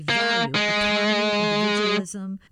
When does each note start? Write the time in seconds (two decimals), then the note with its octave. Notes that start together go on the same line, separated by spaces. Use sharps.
0.10 A#3
0.55 G#3